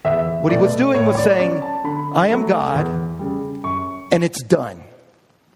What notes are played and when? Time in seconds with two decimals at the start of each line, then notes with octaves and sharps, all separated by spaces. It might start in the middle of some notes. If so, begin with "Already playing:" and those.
0.05 E2 E5
0.49 B2 A3 D5
0.94 A2 C#5
1.17 D5
1.40 F#3 C#4 D5
1.62 A5
1.84 D3 B5
2.29 F#3 A3
2.74 E2
3.19 C#3 G3
3.63 F#2 C#6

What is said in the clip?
What he was doing was saying, I am God and it's done.